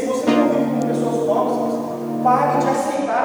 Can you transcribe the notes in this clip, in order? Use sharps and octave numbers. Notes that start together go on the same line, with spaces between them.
D3 A#3 D4 D#4 F4